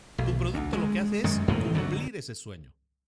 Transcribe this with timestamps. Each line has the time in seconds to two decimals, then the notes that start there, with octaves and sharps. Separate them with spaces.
0.18 B1
0.54 D2
0.73 G#3
1.24 F#2 D#3 G#3
1.48 F2 A2 C3 D#3
1.75 D3 D#3 F#3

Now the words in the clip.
Tu producto lo que hace es cumplir ese sueño.